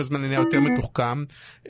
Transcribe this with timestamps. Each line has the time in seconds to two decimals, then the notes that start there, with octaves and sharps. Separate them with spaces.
0.37 E4
0.53 C#4 A6 C7 C#7
0.65 B3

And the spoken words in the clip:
הזמן נהיה יותר מתוחכם,